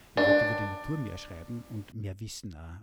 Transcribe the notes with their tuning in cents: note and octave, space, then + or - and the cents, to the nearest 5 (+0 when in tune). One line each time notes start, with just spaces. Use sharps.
D4 +15